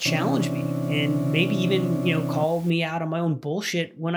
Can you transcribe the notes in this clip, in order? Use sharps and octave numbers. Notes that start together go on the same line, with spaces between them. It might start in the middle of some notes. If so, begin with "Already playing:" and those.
C3 E3 C#4 D4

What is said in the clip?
challenge me and maybe even, you know, call me out on my own bullshit when